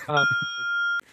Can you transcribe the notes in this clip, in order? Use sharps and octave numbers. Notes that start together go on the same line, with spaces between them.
F6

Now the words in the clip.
Ah,